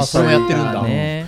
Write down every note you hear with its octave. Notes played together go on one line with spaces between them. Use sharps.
F4